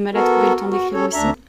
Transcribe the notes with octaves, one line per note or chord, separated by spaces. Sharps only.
B3 F#4 A4 A#4
F#4
C#4 A4 C#5
D2 D4 E5 A#5